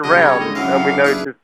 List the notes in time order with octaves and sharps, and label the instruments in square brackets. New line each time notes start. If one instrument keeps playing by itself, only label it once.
[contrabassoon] F1 [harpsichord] C#3 [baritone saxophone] F#3 [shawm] D#5
[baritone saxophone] G3 [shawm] C#5
[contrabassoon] G#2 [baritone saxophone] D3 [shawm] D#5
[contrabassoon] C#3 [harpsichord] E3 F#3 [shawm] F5
[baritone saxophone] D4
[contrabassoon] F#1 [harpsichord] E4 G#4 B4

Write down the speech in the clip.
around and we noticed